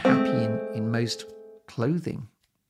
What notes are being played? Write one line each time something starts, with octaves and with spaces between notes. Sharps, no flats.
G#3 A3 C4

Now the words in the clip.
happy in, in most clothing.